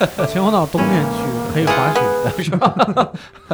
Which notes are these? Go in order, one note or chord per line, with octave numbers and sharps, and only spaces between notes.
D3 E5 D6
A1 G#2 E3 A#3 C#4
E3 F4 G#4 F5 F#5
B3 B4